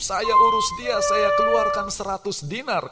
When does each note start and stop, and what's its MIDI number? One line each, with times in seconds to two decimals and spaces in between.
0.24 0.74 84
0.84 1.88 74